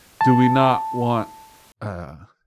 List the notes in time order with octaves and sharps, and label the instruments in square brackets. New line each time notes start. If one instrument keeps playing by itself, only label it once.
[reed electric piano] A5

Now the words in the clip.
Do we not want? Uh,